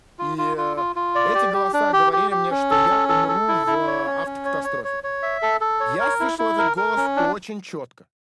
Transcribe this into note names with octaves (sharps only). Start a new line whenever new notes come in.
F4
F4
F4
F4
F4
D5
G4
G4
D4
G4
G4
G4
C#4
A4
C#4
A4
A4
E4
E4
C#5
C#4
C#4
C#5
C#5
C#5
C#5
E5
A4
A4
C#5
A#4
E4
E4
A#4
A#4
C#4
D4